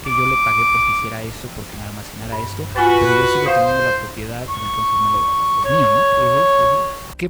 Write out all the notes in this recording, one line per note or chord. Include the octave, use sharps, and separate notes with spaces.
D6
G2
F4 F#4 B4 G#5 A6
C5 F5 D#6
C#6
C#5